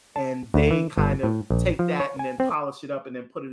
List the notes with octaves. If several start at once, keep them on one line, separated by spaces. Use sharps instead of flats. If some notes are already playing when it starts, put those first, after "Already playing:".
A5
D2
E3
G1
A2
A#1
F3
C#5
G#5
C4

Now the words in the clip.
and they kind of take that and then polish it up and then put it